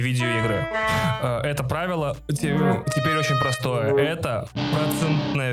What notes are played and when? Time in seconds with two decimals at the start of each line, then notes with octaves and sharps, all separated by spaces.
0.20 E4
0.71 A3
2.37 F#3 A#3
2.85 D#5
3.66 C#3
4.56 C2 D4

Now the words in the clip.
видеоигры. Э, Это правило те- теперь очень простое. Это процентная